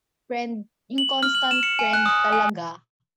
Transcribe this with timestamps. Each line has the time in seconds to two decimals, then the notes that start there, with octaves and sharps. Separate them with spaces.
0.98 F#7
1.23 F6
1.35 F#7
1.51 E7
1.63 C#7
1.79 G#5
1.93 F#6
2.06 D#6
2.32 G#5